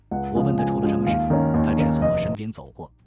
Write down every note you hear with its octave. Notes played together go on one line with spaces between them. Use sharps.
C#2 F#5
C#3 F3 G#3
C#2 G#5
C#3 F3 G#3
D#2 F5
D#3 A#3 C#4
D#2
D#3 A#3 C#4
F1 D#5